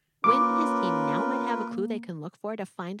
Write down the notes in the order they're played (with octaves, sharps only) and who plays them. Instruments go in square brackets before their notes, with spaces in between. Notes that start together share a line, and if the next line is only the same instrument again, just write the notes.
[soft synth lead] A#3 [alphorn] C#4 [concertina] F4 A#4 B4 [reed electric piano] D6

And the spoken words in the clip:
Wynn and his team now might have a clue they can look for to find